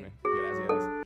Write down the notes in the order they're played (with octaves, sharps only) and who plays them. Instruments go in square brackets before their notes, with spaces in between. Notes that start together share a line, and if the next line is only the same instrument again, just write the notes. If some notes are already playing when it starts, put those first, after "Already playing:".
[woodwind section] F#4 [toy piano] G#4
[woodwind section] F#3
[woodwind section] D4 [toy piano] A4